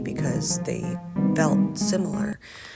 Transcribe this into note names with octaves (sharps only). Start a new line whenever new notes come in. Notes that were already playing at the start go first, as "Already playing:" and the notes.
Already playing: C2 B2 G#3
D#3
F3
D#3
F3
F3
C3 D#3 G3 B3
G#3
G3
G#3
G#3